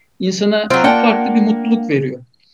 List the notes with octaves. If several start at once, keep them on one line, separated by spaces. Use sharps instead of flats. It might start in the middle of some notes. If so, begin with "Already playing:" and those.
F#3 C4 F4
A#3 D4 F#5 G5